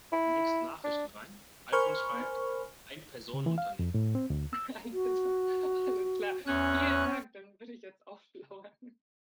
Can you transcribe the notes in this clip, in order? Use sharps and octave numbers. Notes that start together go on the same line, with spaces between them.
E4
D4
A#4 C5 G#5 B5 C#6 F6
C#3
E3
F5
F2
A2
C4
D2
E6
F#4
E2 C#4 F#6